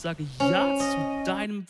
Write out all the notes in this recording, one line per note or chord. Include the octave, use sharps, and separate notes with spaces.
C#4
D#5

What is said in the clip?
sage ja zu deinem